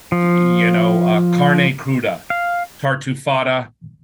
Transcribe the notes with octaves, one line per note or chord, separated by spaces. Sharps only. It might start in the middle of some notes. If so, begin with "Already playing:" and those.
F3
F5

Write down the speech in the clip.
you know, uh, carne cruda, tartufata,